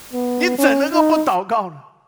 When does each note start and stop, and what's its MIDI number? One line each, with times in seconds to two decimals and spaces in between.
0.13 0.55 59
0.58 0.87 61
0.92 1.22 63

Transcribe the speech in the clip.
你怎能够不祷告呢？